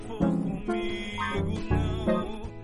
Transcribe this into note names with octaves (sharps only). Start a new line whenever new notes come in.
C#3 E3 F3 G#3 C4 C#4
A3 F4
A#5 C6 C#6 D#6 G6 A6
C2 F#2 E3 G3
A#1 F#2 D3 F#4 G#5
E3 F#3 A3 C5 C#5 D#5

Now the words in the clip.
for comigo, não.